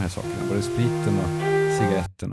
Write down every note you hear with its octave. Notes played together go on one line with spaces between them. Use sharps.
D#3 F4
A#2
C3
A#2
C3
D#3
G4
F3